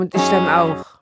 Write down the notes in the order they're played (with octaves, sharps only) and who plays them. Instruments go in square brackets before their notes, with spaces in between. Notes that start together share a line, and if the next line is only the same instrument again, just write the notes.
[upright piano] F#2 F#3 D#4 G#4 [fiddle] C#4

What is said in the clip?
und ich dann auch.